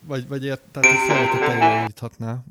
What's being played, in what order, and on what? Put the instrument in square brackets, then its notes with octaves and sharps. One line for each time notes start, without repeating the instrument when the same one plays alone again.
[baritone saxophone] C3 [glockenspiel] D7
[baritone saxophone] A#2
C3
D3
E3